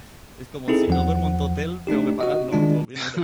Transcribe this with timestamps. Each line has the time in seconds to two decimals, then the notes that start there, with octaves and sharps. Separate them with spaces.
0.68 C4 D#4 E4 G#4 A4
0.88 E2 F3 F#5
1.87 A3 D4 D#4 G4
2.21 F#4 D#5
2.52 D#3 G#3 D4 F4